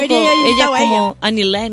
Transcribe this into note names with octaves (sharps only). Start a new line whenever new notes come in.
C6
A#5